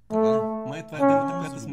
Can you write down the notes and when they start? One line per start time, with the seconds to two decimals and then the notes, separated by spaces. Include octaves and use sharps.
0.11 A3
1.00 C#4